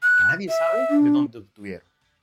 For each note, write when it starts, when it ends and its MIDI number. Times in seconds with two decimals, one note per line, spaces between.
0.03 0.30 90
0.48 0.95 76
0.90 1.22 62